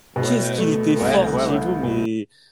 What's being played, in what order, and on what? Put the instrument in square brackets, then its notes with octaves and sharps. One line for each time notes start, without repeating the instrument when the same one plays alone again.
[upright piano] B2
A3
C2
E4
B2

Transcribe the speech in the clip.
Ouais. Qu'est-ce qu'il était Ouais, fort, ouais, ouais. Diego, mais